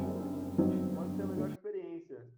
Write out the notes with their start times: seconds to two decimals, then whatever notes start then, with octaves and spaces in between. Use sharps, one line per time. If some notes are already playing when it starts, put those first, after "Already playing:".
Already playing: F#1 F#2 D3 G3 C4
0.58 G1 G2 F#3 C4 D#4
1.37 D3 A3